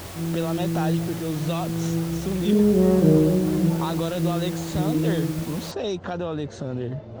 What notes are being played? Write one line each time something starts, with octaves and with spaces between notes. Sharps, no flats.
E3
E3
G#3
F#3
D#3
F#3
E3
E3
D#3
E3